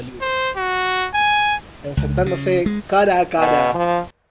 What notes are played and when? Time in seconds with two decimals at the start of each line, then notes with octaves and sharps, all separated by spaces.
0.21 C5
0.57 F#4
1.14 G#5
1.97 C#2
2.26 C#3
2.66 G#3
3.38 B2
3.74 F3